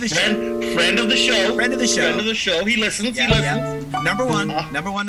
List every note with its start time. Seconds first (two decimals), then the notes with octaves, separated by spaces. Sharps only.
0.24 A#3 F4 G#4 A4 D5
3.30 D3 C#4 A4 E5
3.94 F#5 D6
4.28 D#3